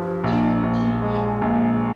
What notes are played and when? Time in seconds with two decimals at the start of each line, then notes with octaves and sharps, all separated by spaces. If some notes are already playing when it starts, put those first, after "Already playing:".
Already playing: G2 F3
0.24 A#1
0.63 A#1
1.02 G#3
1.42 A#1